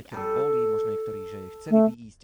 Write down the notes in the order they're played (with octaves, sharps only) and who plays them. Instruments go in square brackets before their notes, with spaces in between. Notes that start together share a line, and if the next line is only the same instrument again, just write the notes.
[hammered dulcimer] A4
[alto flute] A3